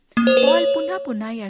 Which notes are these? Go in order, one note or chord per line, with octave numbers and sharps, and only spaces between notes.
A#3
C5
B4
C#5